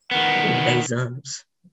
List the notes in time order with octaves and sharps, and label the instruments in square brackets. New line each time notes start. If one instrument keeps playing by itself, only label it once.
[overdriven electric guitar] D#3 B3 [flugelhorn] F#5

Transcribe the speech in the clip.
Tem 10 anos.